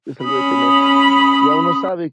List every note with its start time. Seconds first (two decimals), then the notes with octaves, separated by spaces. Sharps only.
0.24 C#4 B5 D#6